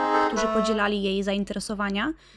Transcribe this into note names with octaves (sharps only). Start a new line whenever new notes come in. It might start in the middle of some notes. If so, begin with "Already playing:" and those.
Already playing: C4 D#4 G#4
A4
A3 B4